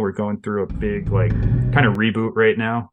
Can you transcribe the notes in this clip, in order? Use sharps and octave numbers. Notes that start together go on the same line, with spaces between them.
E3
A2
C#4
B2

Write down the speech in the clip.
We're going through a big like kind of reboot right now.